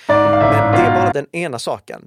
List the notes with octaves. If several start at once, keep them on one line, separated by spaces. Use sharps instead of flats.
G#2 D5
G#2
F5
A1 E5
G#2
B2 F4